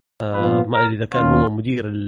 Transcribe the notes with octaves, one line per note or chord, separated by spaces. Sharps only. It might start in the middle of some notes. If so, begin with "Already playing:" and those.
A#2 F3 B3 F4 B4
A#4
D#2 D#3 A#3 C#4 F4